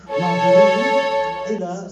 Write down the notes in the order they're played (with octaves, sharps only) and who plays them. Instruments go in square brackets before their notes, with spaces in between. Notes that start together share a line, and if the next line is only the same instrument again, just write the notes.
[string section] A4 C#5